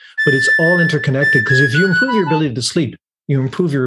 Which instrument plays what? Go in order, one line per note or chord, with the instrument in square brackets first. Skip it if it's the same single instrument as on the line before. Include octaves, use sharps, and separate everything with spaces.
[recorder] A6
A6
G#6
F#6
F#6
B5
A5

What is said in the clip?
but it's all interconnected because if you improve your ability to sleep, you improve your